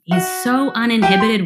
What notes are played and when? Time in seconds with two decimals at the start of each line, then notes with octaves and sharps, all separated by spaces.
0.11 F#4 F#5
1.02 G4 G5
1.20 C6